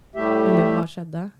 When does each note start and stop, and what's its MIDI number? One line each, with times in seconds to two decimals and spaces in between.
0.16 0.79 45
0.16 0.79 55
0.16 0.79 57
0.16 0.79 67
0.16 0.79 76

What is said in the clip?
Eller hva skjedde?